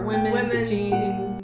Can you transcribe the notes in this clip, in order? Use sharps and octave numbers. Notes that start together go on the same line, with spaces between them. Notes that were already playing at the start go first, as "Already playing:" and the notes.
Already playing: A#2
A3 G5
A#2
A#2 F#5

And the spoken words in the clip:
women's, women's jean